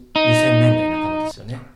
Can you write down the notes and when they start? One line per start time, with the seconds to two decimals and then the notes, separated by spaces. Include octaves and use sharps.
0.16 D#4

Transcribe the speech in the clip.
2000年代半ばですよね、